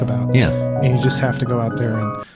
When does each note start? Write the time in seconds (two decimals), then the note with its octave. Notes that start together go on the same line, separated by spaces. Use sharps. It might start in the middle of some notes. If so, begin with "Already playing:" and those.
Already playing: B1 B2 B3 D#5
0.29 B4
0.45 C#5
0.61 D#5
0.76 F#1 F#2 C#3 B3 F#5
0.92 G#5
1.03 F#6
1.08 G#6
1.23 F#6
1.46 D#6
1.69 G#2 D#3 G#3 F#6
1.86 F#6
1.94 C#6
2.01 D#6